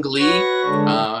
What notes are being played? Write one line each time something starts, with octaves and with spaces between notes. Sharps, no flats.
F#4 B4 C#5 F#5 C#6 A#6
D3 G#3 D4 A4